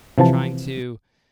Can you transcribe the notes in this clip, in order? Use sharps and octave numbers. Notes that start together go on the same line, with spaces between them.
C3 E3 F3 A5